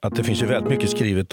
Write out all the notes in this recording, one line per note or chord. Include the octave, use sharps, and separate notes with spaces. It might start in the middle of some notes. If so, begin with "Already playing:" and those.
A#2
G#3
G#4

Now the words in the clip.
att det finns ju väldigt mycket skrivet